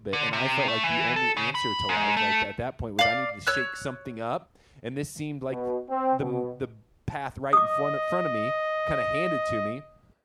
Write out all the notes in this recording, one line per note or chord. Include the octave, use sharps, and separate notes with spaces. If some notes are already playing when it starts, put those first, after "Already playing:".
D3
C3
A3
E3
A4
C#3
B5
G#2
A3
D5 F5
C#5 E6 F#6
B2
C4
B2
D#5 D6 D#6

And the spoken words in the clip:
bit. And I felt like the only answer to life, right at that point, was I needed to shake something up. And this seemed like the the path right in front front of me, kind of handed to me